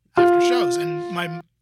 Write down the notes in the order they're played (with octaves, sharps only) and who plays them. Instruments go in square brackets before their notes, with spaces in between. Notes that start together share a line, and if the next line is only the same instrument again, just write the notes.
[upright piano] F4